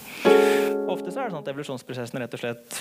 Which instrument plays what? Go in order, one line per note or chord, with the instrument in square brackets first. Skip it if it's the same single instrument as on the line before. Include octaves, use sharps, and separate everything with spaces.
[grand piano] G#3 G#4 [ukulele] C#4 F#4 A4